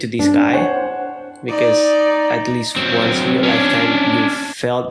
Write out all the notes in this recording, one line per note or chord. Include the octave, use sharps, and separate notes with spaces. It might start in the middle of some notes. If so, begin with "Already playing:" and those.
D4
C5 C#5 F#5
D#4 D5
F#3 C4
C#4 D4